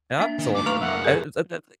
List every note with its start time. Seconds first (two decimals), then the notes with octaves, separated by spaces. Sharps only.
0.18 A#3 D4 E5
0.39 D#3
0.54 F#2 A3 D6
0.66 B4 F5 A#5 C#6 F6
0.81 F#2 A#3 E5 F#5
1.05 G#4 A#4